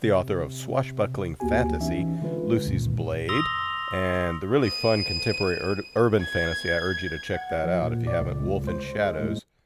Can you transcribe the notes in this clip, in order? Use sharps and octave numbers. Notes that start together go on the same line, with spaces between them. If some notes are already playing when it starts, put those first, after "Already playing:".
C3
D2 A#3 B3 F#4 G4 G#5
E3 C#4 D#4 E5
D3 G#3 F4 B4
C#2 F#2 A#2 D#3
C6 D#6 E6 A#6 F7 G7
D#7
G#6
F#5
F3
A#2
D5
C#2
C#2
C5
G#3
A2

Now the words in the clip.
the author of Swashbuckling Fantasy, Lucy's Blade, and the really fun contemporary ur- urban fantasy. I urge you to check that out if you haven't. Wolf in Shadows,